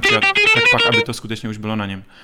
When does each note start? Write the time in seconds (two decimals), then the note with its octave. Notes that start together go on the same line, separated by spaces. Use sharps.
0.05 G4
0.09 G#4
0.23 G4
0.37 G#4
0.47 A4
0.57 A#4
0.66 B4
0.80 A#4
0.94 A#4